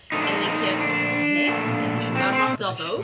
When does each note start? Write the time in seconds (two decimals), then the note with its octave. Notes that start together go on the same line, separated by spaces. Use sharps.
0.12 A#2 F3 A3 D#4
0.22 D4
0.30 D#4
0.46 D#4
0.80 D4
1.48 A#2 F3 A3
2.15 C4
2.32 C4